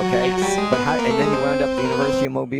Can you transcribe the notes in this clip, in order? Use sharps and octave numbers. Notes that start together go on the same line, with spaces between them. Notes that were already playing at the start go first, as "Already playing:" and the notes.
Already playing: F#3 F#4
F#4
G3 G4
G#3 G#4
B3 B4
B3 B4
A#3 A#4
A3 A4
G#3 G#4
C4 C5
B4
A#4
B3 B4
C4 C5